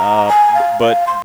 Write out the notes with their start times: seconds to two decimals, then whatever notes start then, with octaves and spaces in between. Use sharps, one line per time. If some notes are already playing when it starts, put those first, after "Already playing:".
Already playing: A#5
0.29 G#5
0.55 F5
0.81 F5
1.07 C6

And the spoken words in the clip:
Uh, but